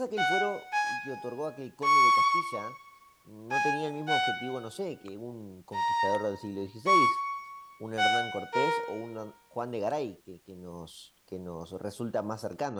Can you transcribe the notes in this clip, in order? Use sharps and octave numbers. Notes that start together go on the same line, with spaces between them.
F#5
G#5
C#6
G#5
F#5
A#5
C#6
F#5
A#4